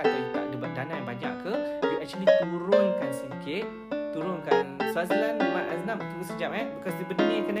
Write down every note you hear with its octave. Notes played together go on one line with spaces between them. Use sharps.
B3 G4 A4
D4
E3
G3
B3
D4
C#4 G#4 A#4
F3
C#5 D#5
F3
A#3 C5 D5
C#4
F3
A3
D4
D#3
F#3 G#4 A#4
A3 G4 A4
D4 F4 G4
C#4 F4 G4
E3
E3
A3
C#4
E3
C#4 D#4 F4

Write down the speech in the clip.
atau you tak ada dana yang banyak ke you actually turunkan sikit. Turunkan. Swazlan Mak Aznam tunggu sekejap eh. Because benda ni akan